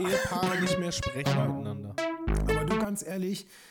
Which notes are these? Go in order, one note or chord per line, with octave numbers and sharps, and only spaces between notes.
C5
F#3
C#5
C#5
C#3
E4
G#1
A4
A3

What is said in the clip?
Ehepaare nicht mehr sprechen Aber- miteinander. Aber du, ganz ehrlich,